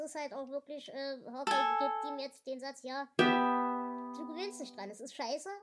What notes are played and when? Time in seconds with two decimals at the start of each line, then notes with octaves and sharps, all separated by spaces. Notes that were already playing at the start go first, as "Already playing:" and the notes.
1.47 A4 G#5
3.19 B3 G4 E5